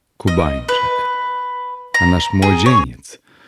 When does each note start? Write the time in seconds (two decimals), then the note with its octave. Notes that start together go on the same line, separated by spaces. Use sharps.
0.27 D#5
0.69 B4
1.94 A#5
2.42 G#4
2.66 C#5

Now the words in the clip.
Kubańczyk. A nasz młodzieniec,